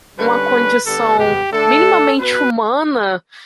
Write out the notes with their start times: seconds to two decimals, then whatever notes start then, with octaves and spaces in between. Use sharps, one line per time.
0.18 D3 G3 C#4 B4
0.85 G2 D3 G3 B3 A4
1.18 G4
1.52 D3 A3 D4 A4
2.19 B2 B4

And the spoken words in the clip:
uma condição minimamente humana,